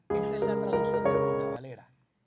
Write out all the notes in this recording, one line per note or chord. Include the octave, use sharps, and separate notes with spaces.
C#2 G#4
C#3 G#3 A#4
C#2 A#4
A#4
C#3 G#3 C#5
A#4